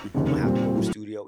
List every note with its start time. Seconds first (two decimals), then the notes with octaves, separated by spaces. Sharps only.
0.14 F1 D#2 C#3
0.43 A#2 G3 C4
0.75 A2 F#3